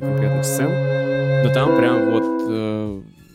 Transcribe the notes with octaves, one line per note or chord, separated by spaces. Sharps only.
C#3 C5
C4 E4 B4